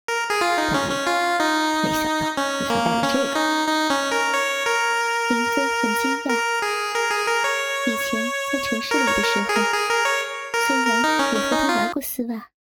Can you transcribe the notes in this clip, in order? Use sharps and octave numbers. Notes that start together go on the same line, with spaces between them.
A#4
G#4
F4
D#4
C#4
C#4
F4
D#4
C#4
A#3
C#4
D#4
D#4
C#4
A#4
C#5
A#4
A#4
G#4
A#4
G#4
A#4
C#5
A#4
C#5
A#4
G#4
A#4
G#4
A#4
C#5
A#4
A#4
D#4
C#4
C#4
D#4
F4